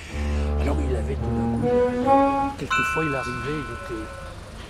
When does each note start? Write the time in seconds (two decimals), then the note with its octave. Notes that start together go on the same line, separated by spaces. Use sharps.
0.11 D2
1.16 A#2
1.61 B3
2.04 C#4
2.71 C6 E6 F#6 D7 E7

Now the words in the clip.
Alors il avait tout d'un coup, il quelquefois il arrivait, il était,